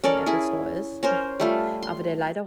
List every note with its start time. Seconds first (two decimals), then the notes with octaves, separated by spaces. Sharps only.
0.04 C#4 A4 A#4 D5
0.26 E4 G#4
1.03 C#4 A#4 C5
1.40 G3 A3 F4
1.83 C6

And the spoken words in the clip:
vom Apple Store ist, aber der leider